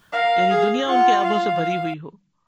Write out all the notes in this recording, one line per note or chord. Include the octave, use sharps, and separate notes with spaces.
A#4 F5
G#4
F4 F#5
F5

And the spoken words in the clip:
یعنی دنیا ان کے ایبوں سے بھری ہوئی ہو۔